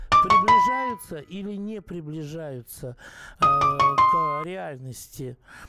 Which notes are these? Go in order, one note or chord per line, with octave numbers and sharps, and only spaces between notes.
D6
C#6
B5
D#6
D6
C#6
C6